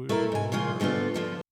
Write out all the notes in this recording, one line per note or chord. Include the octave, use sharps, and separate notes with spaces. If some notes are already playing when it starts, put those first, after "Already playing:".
A3 E4 F4 A#4
G#2 G#5
C#3 F3 G#3 F4 G#4
G#2 D3 A3 B3 F4
D3 F3 B3